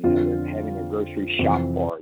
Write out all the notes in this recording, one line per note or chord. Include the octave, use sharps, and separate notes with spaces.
F2 D3 F4
F2 C3 E3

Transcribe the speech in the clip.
You know, they're having their grocery shop bar.